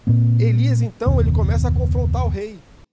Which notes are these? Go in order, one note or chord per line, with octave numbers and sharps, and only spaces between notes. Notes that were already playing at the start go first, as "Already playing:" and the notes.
A#2 A#3 C4
F#1 D#2 B2